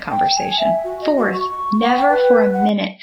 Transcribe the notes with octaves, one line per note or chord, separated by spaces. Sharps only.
G5
G#5
E5
F#4
D#5
F#4
C#6
F#5
G5
B4
F#5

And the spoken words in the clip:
conversation. Fourth, never for a minute